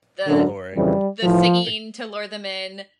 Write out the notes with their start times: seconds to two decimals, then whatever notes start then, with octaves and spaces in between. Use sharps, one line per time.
0.27 F#2 D3
0.75 F2 C#3 E3 G3
1.24 A2 E3 F3